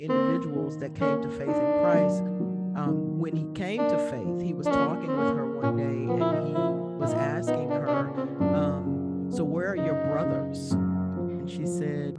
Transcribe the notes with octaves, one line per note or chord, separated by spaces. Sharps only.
A#3 C4
D#3
A#3 C#4
D4 D#4
F#3
F#3
D#3
D#4
A#3 D4
F3
D4
A#3 C#4
C4
A#3 C#4
A#2 C#4
F3 B3
E4
D#4
F3 E4
A#2 E4
D#4
E4
B3 D#4
D4
D4
C#3 C#4
C4
F#2 D4
C#3
B3
C#3 D#4
C#3
F#2
F3
F3